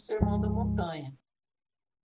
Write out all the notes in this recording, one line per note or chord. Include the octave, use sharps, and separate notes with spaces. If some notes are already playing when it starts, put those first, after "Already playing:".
D2 G#2 F3 G#3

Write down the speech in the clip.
sermão da montanha.